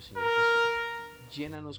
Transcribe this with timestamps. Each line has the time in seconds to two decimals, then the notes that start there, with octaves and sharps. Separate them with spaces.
0.17 A#4